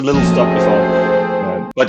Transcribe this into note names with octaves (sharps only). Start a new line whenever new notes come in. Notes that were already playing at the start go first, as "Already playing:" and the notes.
F#2 F3 A3 A#3 C4 G#4 D#5
C5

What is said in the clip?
little stop before. Um, but